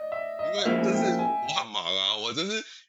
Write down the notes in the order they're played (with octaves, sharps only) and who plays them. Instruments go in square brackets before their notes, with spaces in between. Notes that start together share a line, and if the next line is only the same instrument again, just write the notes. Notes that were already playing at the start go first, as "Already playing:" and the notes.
Already playing: [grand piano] D5 D#5
E5
D#5
F5
[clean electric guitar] C#3 F3 A#3 [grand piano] E5
[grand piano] G5
G#5
G5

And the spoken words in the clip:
因为就是我很忙啊，我就是